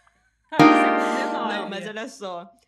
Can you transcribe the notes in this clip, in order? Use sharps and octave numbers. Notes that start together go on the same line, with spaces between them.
G#3 A#3 D4 D#4 F4 G4